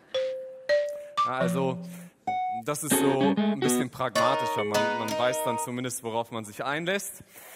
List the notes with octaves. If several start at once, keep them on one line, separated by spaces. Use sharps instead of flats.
C5
D5
D6
F3
F#5
C4 C#4 F#4 G#4 A4
G3 C#4
G#3 A3
B3 F#4
D#4 A#4 C#5 C#6 A6
G#4
B3 D#4 B4 A#5
D#4 A#4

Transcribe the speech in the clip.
Ja, also das ist so ein bisschen pragmatischer. Man, man weiß dann zumindest, worauf man sich einlässt.